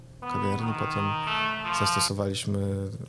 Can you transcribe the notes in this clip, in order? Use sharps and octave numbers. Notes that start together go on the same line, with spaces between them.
B3
D#3
A3
F3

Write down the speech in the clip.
kawiarni. Potem zastosowaliśmy